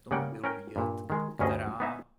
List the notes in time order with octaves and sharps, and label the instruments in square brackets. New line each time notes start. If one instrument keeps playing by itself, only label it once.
[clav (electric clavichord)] C#3 G3 A#3 F#5 G5
C#4 A#4 G5
G2 A#2
D#3 G#3
D2 G2 C#4 G#4 D#5
B3 D#4 E5 G#5